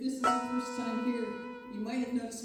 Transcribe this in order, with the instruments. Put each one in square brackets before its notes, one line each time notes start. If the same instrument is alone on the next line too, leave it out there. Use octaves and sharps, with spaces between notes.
[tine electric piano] B3 A#5 [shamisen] A#4 E5 F#5 [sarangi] B4 [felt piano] E6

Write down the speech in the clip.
this is your first time here, you might have noticed